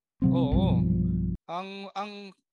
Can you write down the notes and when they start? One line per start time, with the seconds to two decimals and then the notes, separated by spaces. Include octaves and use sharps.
0.22 C3 F#3 C4
0.52 B1 G2 F3